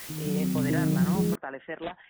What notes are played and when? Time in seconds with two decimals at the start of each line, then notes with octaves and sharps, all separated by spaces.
0.09 D#3
0.24 F#3
0.39 C4
0.54 C3
0.69 D#3
0.84 F#3
0.99 F3
1.15 G#3